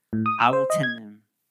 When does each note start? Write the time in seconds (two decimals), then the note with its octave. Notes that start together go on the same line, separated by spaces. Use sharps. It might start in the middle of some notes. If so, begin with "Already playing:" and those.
0.13 A2
0.26 D#6
0.42 E6
0.53 C5
0.70 D#5
0.83 G#6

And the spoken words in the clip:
I will tend them